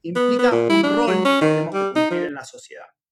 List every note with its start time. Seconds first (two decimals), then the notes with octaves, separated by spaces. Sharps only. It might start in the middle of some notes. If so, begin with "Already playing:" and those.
0.16 B3
0.39 B3
0.51 A#2
0.70 E4
0.84 D4
1.07 F#3
1.25 C#4
1.42 D#3
1.74 G3
1.96 D#4
2.11 F3